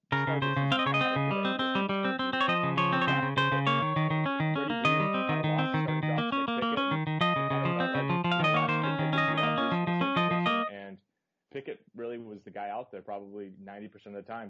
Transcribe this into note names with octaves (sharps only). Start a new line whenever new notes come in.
C#3 A#4
C#3
C#3 C5
C#3
C4 F5
D#5
C#3 C#5
D#5
C4
C#3
G3
C4
C4
G3
G3
C4
C4
C4
C#5
F3 D#5
C#3
F3 C#5
C4
C#5
C#3 C5
C#3
C#3 C5
C#3
A#3 C#5
D#3
D#3
D#3
C#4
D#3
C#4
A#3
D#3 D#5
G3
C4
D#3
D#3
C4
D#3
D#3
D#3
A#3
C#4
A#3
A#3
C#4
D#3
D#3
F3 D#5
C#3
C#3
F3
C4
C#3
F3
F3
F5
D#3 D#5
A#3 C#5
D#3 C5
C#4
D#3
C#4 D#5
D#3
D#5
A#3
C#4
F3
F3
C#4
F3 D#5
F3
A#3 D#5